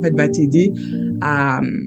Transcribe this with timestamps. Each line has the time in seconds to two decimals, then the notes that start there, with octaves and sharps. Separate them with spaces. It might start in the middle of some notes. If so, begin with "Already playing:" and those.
Already playing: F3 A#3 D4 G4
0.12 A#3 D4 G4
0.32 A#2
0.52 F3 A#3 D4
0.72 A#2
0.91 F3 A#3 D4
1.11 A2